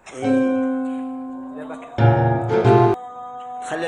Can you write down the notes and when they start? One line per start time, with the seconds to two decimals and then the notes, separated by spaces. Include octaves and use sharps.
0.22 C4 F#5
1.98 E2 A#2 C#3
2.49 F3 F#3 A3 A4
2.64 B2 G#3 F4 G4